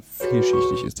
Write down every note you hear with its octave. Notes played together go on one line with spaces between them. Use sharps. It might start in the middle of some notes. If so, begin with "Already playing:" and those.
F#4 G#4 B4 C#5
C#6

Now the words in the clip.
vielschichtig ist,